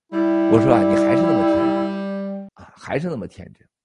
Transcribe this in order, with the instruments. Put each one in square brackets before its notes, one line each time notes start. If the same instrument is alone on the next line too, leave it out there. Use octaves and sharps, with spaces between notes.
[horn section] G3 [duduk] E4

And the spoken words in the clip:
我说啊，你还是那么天真，啊，还是那么天真，